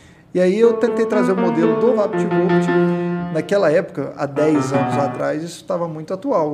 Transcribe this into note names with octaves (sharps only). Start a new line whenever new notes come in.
A3
A3
B3
A#3
A3
A3
F3
F3
F3
F3
C#3
C3
B2
B2